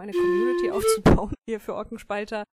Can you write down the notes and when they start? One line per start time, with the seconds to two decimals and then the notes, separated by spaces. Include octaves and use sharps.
0.13 F4
0.72 G4
0.82 A4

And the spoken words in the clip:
eine Community aufzubauen hier für Orkenspalter,